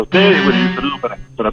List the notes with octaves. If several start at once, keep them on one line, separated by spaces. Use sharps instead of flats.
F#3
G3
F#3